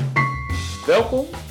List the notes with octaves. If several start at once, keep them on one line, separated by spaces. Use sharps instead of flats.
C#6 B6 C7